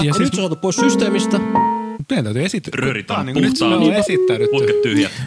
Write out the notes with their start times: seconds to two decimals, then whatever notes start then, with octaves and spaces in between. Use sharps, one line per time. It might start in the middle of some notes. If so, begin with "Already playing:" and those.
0.11 E6
0.78 G3 A3 C4 A#4
1.55 A#5
3.34 C4
3.58 E4
3.81 D#4
3.93 D#5
4.08 F#4
4.37 G#4
4.92 D4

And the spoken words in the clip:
Ja, Ja ja siis- nyt se on saatu pois systeemistä. Meidän täytyy esittää. Röörit on niinku nyt me on esittäydytty. Putket tyhjät.